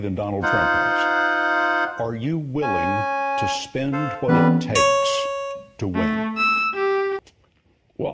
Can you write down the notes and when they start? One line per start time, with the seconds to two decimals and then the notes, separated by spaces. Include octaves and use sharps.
0.43 D#4 F4 C5 F#5
2.62 C#4 G#5
3.92 A4 C5 F5
4.28 F2 E3 G3 B3 C#4 B4
4.76 C#5
5.95 A3
6.37 E6
6.74 G4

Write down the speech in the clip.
than Donald Trump has. Are you willing to spend what it takes to win? Well,